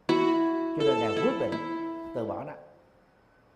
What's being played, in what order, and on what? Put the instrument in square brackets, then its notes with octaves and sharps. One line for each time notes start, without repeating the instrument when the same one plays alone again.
[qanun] E4 [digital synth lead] F#4
[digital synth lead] A4
[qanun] E4
E4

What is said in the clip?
Cho nên ngài quyết định từ bỏ nó.